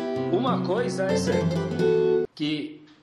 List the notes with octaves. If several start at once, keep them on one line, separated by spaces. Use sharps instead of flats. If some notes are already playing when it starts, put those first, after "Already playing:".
Already playing: B3 E4 G4
C3
F#3
C3
F#2 A4 C5
B4
A4 C5
E3
C5
G4 B4
B3
F#4 A4